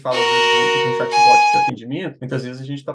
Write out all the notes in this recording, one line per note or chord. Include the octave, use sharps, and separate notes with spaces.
F#4 A#4
G#5